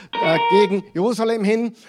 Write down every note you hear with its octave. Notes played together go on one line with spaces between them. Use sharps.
A#4
F#4
A#4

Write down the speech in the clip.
äh, gegen Jerusalem hin.